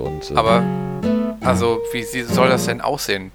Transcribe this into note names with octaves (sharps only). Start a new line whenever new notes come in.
G4
C#3 F#3
A3 B3 B4 E5
F#2 B2 E3 D#4 E4 F#5
A#4
A#2 F3 G3 G#3 C#5